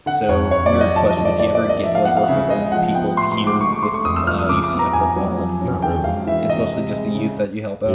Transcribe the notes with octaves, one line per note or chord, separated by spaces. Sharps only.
D3 F#5
F2 C#5
F2 C#5
D5
F#3
D#5
F3 A5
D#5
D3
D5
D3 D5
D5
A#3
D#5
F3 E5
F5
B3 F#5
F5
C#3 E5
G#3 D#5
F3 F#5
B3 G5
A2 C6
C6
G#3
D6
D3 C#6
C#6
A3 C6
C#6
F2 D#6
E6
F3 F6
D#6
C#3 D6
D6
B3
A#5
F2 G#5
F#3
F3
C#4
D3 G5
G#3 F5
E3 E5
C3 D#5
C3
G#3
C#3